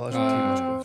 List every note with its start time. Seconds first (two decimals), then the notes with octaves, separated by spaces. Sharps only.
0.12 C4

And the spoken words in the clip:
þessum já, tíma já, sko, já.